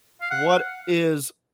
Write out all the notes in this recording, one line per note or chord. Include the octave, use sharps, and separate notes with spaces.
F5
F#5